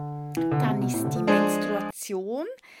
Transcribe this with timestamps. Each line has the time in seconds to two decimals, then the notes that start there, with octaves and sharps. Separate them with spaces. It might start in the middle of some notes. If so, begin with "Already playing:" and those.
Already playing: D3
0.37 E3
0.51 D3
0.61 B2
0.67 C3
0.82 B2
0.94 A2
1.00 C3
1.05 D3
1.16 F3
1.27 G#3 D4 G#4 C5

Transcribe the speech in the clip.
dann ist die Menstruation